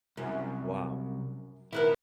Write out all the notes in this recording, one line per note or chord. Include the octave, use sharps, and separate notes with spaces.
C2 F#2
D#3 B3 E4 A#4